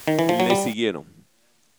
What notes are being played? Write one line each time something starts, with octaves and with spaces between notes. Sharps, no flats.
D#3
E3
F3
F#3
G3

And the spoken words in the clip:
le siguieron.